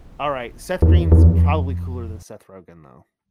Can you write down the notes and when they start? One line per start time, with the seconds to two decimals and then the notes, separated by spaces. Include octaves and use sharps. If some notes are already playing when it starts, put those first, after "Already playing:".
0.82 E2
1.12 E2
1.26 F2